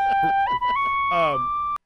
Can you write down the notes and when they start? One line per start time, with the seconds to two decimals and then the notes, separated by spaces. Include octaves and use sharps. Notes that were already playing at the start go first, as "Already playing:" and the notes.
Already playing: G5
0.47 B5
0.61 B5
0.76 C#6
1.33 D6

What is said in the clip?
um,